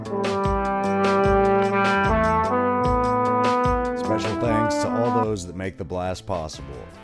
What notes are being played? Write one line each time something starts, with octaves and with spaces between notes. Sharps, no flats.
G3
G3
A3
B3
E4
D4
B3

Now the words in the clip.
Special thanks to all those that make the blast possible.